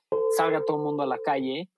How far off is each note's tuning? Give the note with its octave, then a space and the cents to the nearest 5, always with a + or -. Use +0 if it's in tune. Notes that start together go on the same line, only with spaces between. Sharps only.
A4 +20 C5 -35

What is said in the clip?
salga todo el mundo a la calle